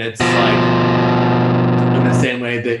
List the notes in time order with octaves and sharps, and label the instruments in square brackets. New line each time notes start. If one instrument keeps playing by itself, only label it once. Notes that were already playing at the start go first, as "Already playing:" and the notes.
[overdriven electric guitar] B2 F3